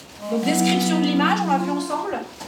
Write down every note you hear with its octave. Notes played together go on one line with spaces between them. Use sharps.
G#3
F#3 B3 E4
F4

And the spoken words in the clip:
Donc description de l'image, on l'a vu ensemble.